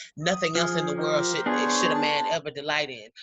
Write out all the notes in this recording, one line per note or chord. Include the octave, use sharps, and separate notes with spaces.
D#6
F3 G#4
G4 A#4 C5
B3 D4 G#4 C5 C#5
G#3 A5